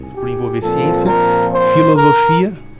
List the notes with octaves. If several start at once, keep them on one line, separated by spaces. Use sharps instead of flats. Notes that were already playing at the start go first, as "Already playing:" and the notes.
Already playing: C2
G4
A#2 F3 C4 A4
A#4
C5
A#4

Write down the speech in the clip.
por envolver ciência, filosofia